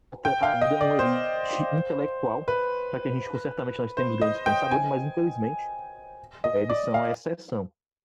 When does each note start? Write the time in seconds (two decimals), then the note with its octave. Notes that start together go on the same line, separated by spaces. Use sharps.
0.25 G5
0.43 F5
0.61 D#5
0.81 D5
0.99 C5
2.48 B4
3.97 C5
4.22 D#5
4.46 G5
4.71 G#5
6.44 D#5
6.70 D5
6.94 F5